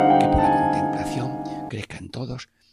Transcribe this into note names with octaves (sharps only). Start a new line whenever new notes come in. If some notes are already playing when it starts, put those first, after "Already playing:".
Already playing: D3 G3 C4 D#4 F5 F#5
G5
A5
G#5